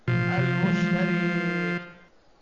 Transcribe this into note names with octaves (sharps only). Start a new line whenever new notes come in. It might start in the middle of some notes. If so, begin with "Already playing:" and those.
A1 B2 F3
C3
E3 F#3 G#3